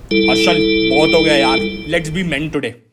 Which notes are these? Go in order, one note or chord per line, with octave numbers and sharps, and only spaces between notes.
G3 E4 A4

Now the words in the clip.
हर्षल बहुत हो गया यार। लेट्स बी मेन टुडे